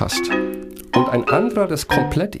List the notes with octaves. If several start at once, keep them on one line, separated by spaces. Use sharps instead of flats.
C4 F4
G3 C4 D#4 F#4 C5
C#4 C5 G5 B5 C6
F#4 G#4 A4 D5
D3 D4 C5 F#5